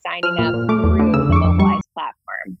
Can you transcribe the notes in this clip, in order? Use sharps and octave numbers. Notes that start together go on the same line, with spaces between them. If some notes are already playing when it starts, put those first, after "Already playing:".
F3 F6
A#2
A#2
A3 D6
E2
D3
C#3 E6
F2 C#6
D6
F2
G3 C#6